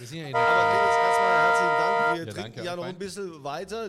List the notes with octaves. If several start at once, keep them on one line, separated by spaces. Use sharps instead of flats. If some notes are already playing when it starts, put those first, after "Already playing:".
A#4 D#5 F5 B5